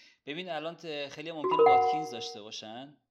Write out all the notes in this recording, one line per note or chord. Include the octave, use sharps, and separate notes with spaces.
F#4
B5
A#4
F#5